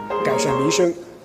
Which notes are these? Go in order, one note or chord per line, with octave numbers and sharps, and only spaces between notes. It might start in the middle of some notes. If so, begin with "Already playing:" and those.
Already playing: G#2 A#4
G#4 C5
G3 A#3
A#4 C#5
C3 G#4 C5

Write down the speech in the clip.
改善民生、